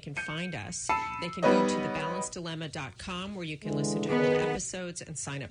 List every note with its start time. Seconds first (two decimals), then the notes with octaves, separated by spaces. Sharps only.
0.16 G6 C#7 D#7
0.89 A5 B5 E6 C7 C#7 D#7
1.43 G3 B3 D#4 B4 C#5 D#5
3.64 D3 E3 G#3
4.08 D#3 B3 D#4 G#4